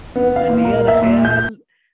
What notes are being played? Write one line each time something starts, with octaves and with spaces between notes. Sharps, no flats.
B3
F5
A#2
A#4
E5
A#2
G6